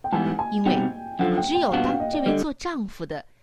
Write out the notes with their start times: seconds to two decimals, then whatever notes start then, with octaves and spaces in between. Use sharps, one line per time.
0.04 G5
0.13 G#2 E3 G3 B3 G#5
0.39 G#5
0.66 B2 G3 C4 D#4 F#4 G5
1.19 F#2 D3 F3 F#5
1.37 G5
1.55 G5
1.69 F5
1.72 A#2 G3 B3 D4 F#4 F#5
1.86 F5
2.00 D#5
2.13 D5
2.26 D3 G3 D#5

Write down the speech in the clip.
因为只有当这位做丈夫的